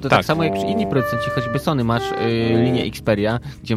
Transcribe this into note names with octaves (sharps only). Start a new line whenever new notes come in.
G2
D5
G4
F2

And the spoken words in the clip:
To tak, tak samo jak przy inni producenci, choćby Sony, masz y, linię Xperia, gdzie